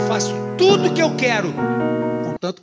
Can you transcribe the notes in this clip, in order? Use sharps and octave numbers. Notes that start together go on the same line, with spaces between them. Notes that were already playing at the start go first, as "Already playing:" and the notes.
Already playing: B2 G#3 B3 G#4 B4
D3 F#3 A#3
B2 A#3 F#4 A#4
D#4
D#4